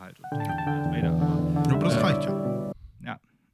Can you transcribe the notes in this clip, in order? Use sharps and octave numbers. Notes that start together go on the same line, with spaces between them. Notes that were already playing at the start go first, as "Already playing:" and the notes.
F#5
D3 G5
A5
E2 G5
A5
D3 G5
E2
E2
D3
E2
D3
G3 E5
D5
B2 C#5
D5
E4 E5
G3
B2